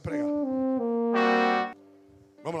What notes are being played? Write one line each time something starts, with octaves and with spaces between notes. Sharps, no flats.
D4
C4
A#3
G3 C4 F#4